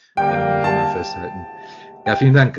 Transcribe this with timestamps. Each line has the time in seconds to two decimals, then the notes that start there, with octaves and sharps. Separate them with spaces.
0.17 D3 G3 A#3 G5
0.64 A5
2.06 G5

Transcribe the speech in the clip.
ähm, hier mal festhalten. Ja, vielen Dank.